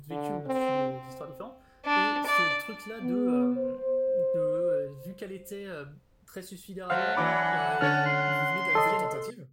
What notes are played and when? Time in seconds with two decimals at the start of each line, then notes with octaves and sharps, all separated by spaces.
0.10 D3
0.47 C4
1.86 D4
2.27 D5
3.02 B3
3.56 C5
6.90 F#3 A3 C5 F5 F#5
7.17 E3 F#3 D4 B5 D6
7.81 D3 C#4 C#5 A5 F6
8.06 C6
8.75 A4 D#5